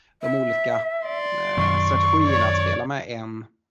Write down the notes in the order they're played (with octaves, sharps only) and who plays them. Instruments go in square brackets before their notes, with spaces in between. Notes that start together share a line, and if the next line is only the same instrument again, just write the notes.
[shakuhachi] E5
[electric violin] D5 C6
[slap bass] F#2 D#3 F#3 [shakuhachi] C#6
[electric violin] C#5 D5